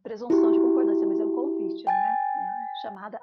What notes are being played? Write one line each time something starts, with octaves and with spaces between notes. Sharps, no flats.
E4 F#4 G4
G5 G#5 A6